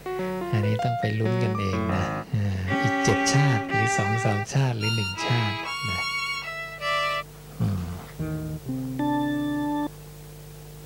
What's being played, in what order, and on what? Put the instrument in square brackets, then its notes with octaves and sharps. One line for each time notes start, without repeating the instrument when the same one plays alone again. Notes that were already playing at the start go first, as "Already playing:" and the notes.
[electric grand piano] F#4
F#3
F4
B4
F5
A#6
F#3
D6
A2
G#1
[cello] C#4 G4
G4
[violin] A#5 F6
E4 G#4
C#6 F6
E5
D5 E5
[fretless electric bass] A1 D#2 D#3
C3 C4
[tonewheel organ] D4 A5